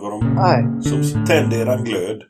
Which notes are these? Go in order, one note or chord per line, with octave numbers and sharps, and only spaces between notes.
A#2 C#3
D3
A2